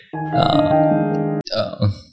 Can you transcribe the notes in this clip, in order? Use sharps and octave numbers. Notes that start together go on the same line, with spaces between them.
D#3 G#5
D#3 F5
D4 D#5
D#3 G5
G#3
D#3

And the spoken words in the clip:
呃呃